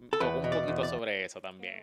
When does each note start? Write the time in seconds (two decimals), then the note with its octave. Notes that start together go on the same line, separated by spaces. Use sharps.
0.13 A4
0.20 E2 B4
0.44 B2
0.52 D5
0.68 E2
0.83 D5